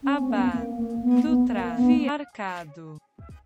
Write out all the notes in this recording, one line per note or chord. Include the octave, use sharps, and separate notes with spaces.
C#4
C4
A#3
B3
A#3
A#3
B3
B3
A#3
B3